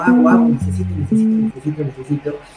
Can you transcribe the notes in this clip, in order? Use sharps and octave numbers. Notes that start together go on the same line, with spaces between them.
B3
A#3
F#2
A3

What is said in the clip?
hago, hago, necesito, necesito, necesito, necesito,